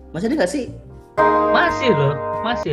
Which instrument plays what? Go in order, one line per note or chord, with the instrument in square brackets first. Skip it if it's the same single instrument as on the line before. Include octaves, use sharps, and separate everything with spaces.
[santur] G#3 A#3 D#4